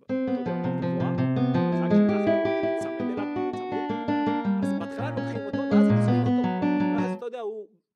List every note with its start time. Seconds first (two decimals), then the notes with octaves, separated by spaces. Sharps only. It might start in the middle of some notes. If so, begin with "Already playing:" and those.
0.09 C4
0.27 B3
0.46 F3
0.64 C3
0.82 F3
1.00 C3
1.18 C3
1.36 B3
1.54 F3
1.72 E4
1.90 G#3
2.09 G4
2.27 E4
2.45 G4
2.63 E4
2.81 G4
3.00 B3
3.17 D4
3.36 F#4
3.53 F#4
3.72 D4
3.89 A#3
4.08 D4
4.26 A#3
4.45 G3
4.62 C#4
4.81 C#4
4.98 A#2
5.17 C#4
5.35 C#4
5.53 C#4
5.71 G#3
5.89 A#2
6.08 B3
6.26 B3
6.44 F#3
6.62 D4
6.80 F#3
6.98 F#3